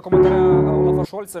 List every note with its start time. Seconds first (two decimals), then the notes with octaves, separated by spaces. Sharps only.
0.12 D2 F#3
0.51 D3